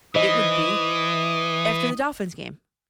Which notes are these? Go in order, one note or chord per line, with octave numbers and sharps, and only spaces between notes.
E3 C5 D#5 D#6